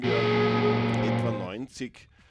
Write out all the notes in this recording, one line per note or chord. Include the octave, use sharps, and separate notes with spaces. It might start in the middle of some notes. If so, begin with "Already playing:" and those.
A#2 F#3 G#4
C5